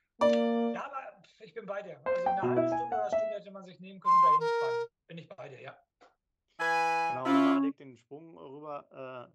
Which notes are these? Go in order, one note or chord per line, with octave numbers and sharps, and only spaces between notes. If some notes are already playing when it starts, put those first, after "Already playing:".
A#3 D5
C5
G5
B2
E4
G#5
F#5
E5
C6
A#4
E3 B4 G#5
C#4 E4 F4